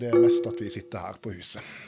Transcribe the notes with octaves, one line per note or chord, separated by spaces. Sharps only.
F4 B4